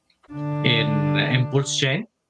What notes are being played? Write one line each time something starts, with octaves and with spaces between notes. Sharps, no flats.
D3 D4